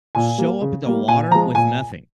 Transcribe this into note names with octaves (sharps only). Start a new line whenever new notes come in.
A#2 G#5
G3 A#3
C#3
G3 A#3
A#2 G#5
F3 G#3 A#5
A#2 G#5